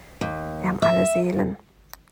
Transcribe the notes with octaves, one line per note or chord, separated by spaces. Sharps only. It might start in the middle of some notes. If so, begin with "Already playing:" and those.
D#2
E5